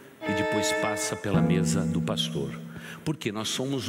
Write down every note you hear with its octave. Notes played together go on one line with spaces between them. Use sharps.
D#4 A4
E3 A#3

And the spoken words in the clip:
e depois passa pela mesa do pastor. Porque nós somos